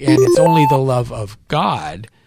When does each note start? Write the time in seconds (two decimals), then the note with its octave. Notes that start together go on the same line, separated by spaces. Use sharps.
0.08 D#4
0.17 G4
0.27 F4
0.37 C5
0.46 A5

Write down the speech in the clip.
And it's only the love of God